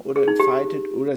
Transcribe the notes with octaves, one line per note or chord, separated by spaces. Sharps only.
G#4
D#4
G4